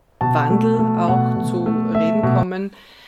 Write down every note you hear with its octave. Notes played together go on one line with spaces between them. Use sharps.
B2 A5
A3
A3
B2 F#5
B2
A3
A3 E5
B2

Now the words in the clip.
Wandel auch mhm. zu reden kommen,